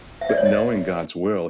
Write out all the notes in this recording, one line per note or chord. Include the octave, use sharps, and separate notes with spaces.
E5
D5
C#5
D#5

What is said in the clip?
but knowing God's will.